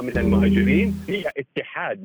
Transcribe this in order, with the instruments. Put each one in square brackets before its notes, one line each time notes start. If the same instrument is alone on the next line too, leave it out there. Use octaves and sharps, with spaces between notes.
[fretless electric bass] E2 [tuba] G3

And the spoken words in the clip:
من المهاجرين هي اتحاد